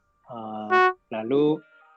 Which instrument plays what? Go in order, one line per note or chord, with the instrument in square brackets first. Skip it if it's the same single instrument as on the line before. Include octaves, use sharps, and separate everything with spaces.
[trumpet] F#4